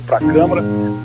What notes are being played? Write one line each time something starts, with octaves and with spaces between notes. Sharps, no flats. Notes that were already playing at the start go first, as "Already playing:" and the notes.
F2 D#3
G#2